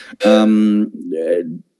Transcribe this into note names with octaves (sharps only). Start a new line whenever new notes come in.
C5